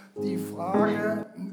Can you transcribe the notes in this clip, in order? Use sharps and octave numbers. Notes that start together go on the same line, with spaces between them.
G#1 G#2 G#3 C4 G#4
A2 E3 G#3 B3 D4